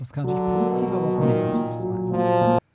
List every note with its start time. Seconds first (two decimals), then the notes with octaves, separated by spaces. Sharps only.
0.24 D3 F#3
0.55 A#3
0.70 B2
0.85 F#3
1.17 A#2 D#3
1.48 A#2
1.80 F#3
2.11 A#2 F3
2.41 A#2